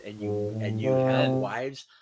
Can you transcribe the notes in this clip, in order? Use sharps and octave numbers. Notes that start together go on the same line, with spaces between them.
G#2
A2
C3